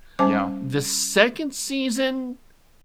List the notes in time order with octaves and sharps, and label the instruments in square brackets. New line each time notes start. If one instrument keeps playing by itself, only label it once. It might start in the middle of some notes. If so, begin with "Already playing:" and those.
[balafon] G3 C#4 C5 G#5 A5 D6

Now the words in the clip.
Yeah. The second season